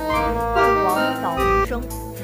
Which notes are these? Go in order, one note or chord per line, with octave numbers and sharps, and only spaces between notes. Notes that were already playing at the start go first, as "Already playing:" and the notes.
Already playing: D#4
C6
A#3 D6
A#3
G4 F6
D#4
C4 F6
C4
G4 D#6